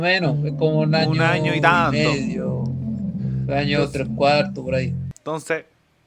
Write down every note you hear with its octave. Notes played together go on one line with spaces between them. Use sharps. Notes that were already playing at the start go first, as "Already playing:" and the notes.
D2 D3 D4
D4
C4
C4
A3
G3
D2 C3 C4
C4
G3
D4
C4
C4
C2 C3 A3
A3
C4
A3
F3
G3
F2 C3 F3
A3
C4
A3
G3
F3
C2 C3 G3
G3
D2 C3
A3
F3
G3
F2 C3 F3